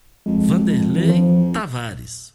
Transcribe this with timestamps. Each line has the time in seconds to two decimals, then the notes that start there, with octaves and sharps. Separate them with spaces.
0.26 F2 G#3
0.68 F2
0.98 E3
1.09 F3